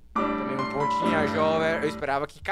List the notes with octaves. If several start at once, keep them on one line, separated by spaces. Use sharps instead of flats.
A2 G3 D4 D6
C6
B5
A2 G3 D4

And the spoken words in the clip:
Também um pontinha, É. Jover. Eu esperava que.